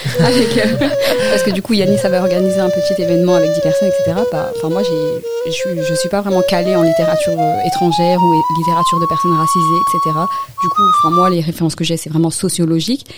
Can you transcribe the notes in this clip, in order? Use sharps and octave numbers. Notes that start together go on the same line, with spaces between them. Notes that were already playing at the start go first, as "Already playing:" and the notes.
B4
A#4
C5
D5
D5
C#5
B4
C5
C#5
C5
C#5
D#5
D5
D5
C#5
C#5
D5
C#5
B4
C5
A#4
B4
A#4
B4
C5
C#5
C5
C#5
D5
D#5
E5
D#5
D5
F5
F#5
G5
G#5
A#5
B5
B5
C6
C#6
C#6
D#6
D6
D6